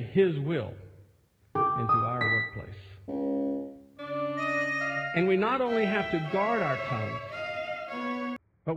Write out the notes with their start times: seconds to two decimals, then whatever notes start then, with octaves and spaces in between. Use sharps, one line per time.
1.55 G4
1.89 D#6
2.21 B6
3.08 C#2
3.99 C#3 D4 D5
4.37 D#5 A#6
4.81 F5
5.66 E5 G5
6.27 C#5 E5
7.29 D#5 F5
7.88 B3 C#5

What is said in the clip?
His will into our workplace. And we not only have to guard our tongues, but